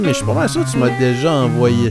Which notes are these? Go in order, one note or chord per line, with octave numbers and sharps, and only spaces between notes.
C#4
G#2
C#3
C3
A#3
G4
D#3
G2